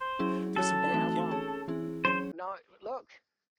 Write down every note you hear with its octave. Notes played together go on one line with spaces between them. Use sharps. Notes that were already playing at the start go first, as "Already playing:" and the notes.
Already playing: C5
F#3 C#4 E4 G#4
F#3 C#4 F#4 A4 C#5
E3 A3 C4 D#4 F#4
C#4 G#4 C#5
E3 C4 E4 G#4
F#3 C#4 G#4 C5 C#5